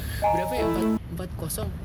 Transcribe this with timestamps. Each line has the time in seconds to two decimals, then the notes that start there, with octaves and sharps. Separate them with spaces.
0.22 D#5 G#5 A#5
0.57 A3 E4